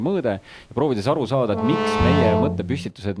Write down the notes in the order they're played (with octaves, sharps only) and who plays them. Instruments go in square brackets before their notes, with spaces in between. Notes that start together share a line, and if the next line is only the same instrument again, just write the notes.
[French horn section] G#2 A3
[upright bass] F#2 F3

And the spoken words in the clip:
mõõde ja proovides aru saada, et miks meie mõttepüstitused